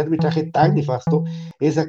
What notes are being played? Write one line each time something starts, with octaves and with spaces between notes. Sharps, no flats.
E3
D3
E3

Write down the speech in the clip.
arbitraje tan nefasto, esa